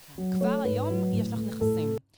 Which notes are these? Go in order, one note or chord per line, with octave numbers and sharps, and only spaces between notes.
F#3
A3 C#5
G#2 B4
F#3
A2
A3
A2 A4